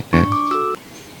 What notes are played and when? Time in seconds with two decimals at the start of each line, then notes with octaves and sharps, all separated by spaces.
0.13 D4 C#6
0.32 D6
0.51 F#4 A4 E6